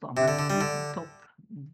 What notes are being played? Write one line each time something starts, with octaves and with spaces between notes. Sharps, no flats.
C3
D3
D3
G3
D3